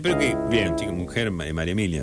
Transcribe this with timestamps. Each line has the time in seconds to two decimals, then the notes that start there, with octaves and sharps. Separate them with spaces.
0.08 C#2 E4 D#5 F5